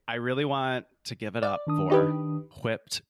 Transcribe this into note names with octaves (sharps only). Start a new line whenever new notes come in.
D5
D#3 D4 D#6
D#4 G4 B4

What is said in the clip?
I really want to give it up for whipped